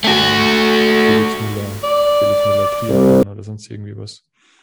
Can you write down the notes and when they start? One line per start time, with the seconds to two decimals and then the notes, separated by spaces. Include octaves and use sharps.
0.04 A3 F#4
1.83 D5
2.90 C2